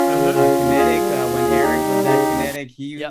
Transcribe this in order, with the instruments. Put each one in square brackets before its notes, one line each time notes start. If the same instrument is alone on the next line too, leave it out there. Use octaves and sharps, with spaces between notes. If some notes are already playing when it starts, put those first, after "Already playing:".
Already playing: [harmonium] C#4 F4
C#3
C#3 C#4 F4
D#2
D#2 F4 G#4
G3
D#2
D#2
F4
D#2 D#4 G4
G3
C#3 D#4 G4
D#2